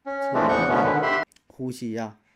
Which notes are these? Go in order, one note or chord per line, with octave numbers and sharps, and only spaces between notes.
C#4
E3 F3 G#3 A3 C4 D4
E2 C#3 F3 F#5 C#6 G6
G#2 B2 D3 A3 B3 C#4
D3 D#3 B4
G4 E5 B5 C6